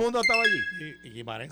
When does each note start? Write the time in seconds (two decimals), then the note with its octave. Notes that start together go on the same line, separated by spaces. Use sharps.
0.23 C7
0.34 E7
0.44 G#6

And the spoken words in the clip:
Mundo estaba allí. Y, y Guimarães.